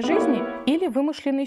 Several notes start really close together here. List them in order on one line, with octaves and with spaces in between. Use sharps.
B3 G4 E4 C#5 A#3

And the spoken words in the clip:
жизни или вымышленные